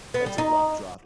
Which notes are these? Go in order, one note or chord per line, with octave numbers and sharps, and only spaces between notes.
B3
G3
D#4